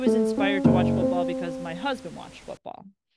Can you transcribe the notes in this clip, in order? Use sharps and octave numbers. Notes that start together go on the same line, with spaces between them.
A3
C#4
F#1
C4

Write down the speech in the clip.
was inspired to watch football because my husband watched football.